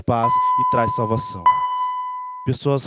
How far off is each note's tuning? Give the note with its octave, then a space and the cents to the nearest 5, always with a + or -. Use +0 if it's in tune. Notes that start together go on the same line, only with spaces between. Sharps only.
B5 +30
B5 +25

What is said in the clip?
paz e traz salvação. Pessoas